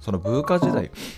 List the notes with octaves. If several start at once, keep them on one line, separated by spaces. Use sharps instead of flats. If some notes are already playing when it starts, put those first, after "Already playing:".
D5
C#6
G1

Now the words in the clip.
そのブーカ時代っ